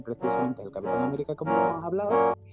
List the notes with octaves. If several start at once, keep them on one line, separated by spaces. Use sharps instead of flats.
A#2 F#3 A#3 C#4 A#4
A#2 F#3 A#3 C#4 A#4
A#2 F#3 A#3 C#4 A#4
A#2 F#3 A#3 C#4 A#4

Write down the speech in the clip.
precisamente es el Capitán América, como hemos hablado,